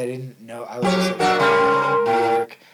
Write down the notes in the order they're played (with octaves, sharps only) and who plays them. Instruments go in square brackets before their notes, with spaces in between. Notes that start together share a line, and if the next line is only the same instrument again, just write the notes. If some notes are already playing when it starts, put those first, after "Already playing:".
[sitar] F2 G4 C#5 [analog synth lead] F#3
[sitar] F#3 D4 F#4 [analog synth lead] A#4 [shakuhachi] F#5
[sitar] C#3 G3 C#4 [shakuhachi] C6
[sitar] A2 [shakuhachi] G5